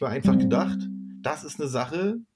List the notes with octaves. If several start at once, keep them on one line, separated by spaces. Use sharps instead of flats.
G3 A#3 C4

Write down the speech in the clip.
mir einfach gedacht, das ist eine Sache,